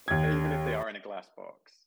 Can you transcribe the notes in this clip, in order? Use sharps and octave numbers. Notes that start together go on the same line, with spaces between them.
D#2 G#6